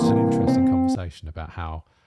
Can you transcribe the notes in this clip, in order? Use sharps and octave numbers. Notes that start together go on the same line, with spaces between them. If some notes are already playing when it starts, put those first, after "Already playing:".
Already playing: C2 C3 E3 A#3
C4